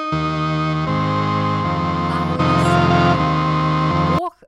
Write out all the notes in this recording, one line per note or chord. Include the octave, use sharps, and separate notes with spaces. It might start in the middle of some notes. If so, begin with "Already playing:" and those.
Already playing: D#4
D#2 D#3
G#2 D#3 C4
F2 D#3
F2 C3 D#3 D#4
F4
F4
D#2 D#3 C4
F2 D#3